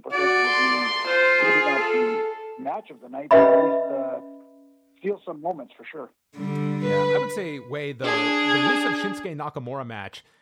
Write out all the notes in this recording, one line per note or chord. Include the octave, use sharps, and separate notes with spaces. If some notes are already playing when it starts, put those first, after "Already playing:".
F#4 D5
C6
F4 C5
G#4
A4
C#4 B4 D#5 E5 B5
D3 G3
B4
D4 G#4